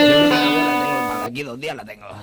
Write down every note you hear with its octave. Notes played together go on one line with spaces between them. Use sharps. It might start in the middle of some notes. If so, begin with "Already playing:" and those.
Already playing: D4
B3